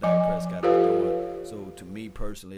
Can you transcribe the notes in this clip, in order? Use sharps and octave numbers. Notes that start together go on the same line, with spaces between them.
F3 D#5 G#5
F4 G4 A4 B4 C#5 F5